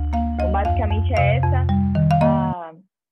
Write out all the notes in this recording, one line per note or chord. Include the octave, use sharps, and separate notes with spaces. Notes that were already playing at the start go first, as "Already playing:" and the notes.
Already playing: D2
A#3 F5
D2 D#5
F2 F5
F2
C3 F5
F2
G3
D#3
F5
A#3 D#5